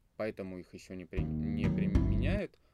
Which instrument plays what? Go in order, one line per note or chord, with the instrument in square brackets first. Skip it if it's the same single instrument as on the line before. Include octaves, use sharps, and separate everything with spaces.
[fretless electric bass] D#2 [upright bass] A#3
[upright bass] D#3 F#3
[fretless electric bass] D1 G1 F#2 [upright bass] E4